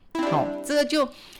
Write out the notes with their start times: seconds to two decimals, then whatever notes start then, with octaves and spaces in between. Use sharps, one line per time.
0.15 E4
0.19 C4
0.23 D4
0.27 G3